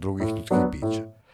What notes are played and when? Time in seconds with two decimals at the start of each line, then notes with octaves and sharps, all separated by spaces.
0.20 A2
0.51 F#3 B3 D4
0.82 A2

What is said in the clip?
drugih ljudskih bića.